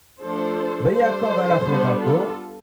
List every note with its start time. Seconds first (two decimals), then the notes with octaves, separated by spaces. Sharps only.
0.21 F3 A3 D4 A4 C5
0.93 G3 D4 A4 C5
1.64 G3 B3 D4
2.00 F4 A4